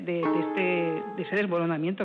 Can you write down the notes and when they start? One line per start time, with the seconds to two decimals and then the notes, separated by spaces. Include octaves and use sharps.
0.23 D#4 G#4 A4 C#6